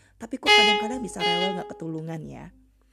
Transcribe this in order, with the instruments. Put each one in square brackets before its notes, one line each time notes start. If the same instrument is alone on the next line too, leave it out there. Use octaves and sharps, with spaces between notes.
[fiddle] G#4
G#4